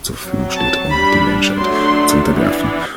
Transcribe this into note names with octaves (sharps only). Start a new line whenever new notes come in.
F#3 C4
A5
G3 D4 B5
F#3 A3 D4 C6
E3 B3 D4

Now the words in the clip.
zur Verfügung steht, um die Menschheit zu unterwerfen.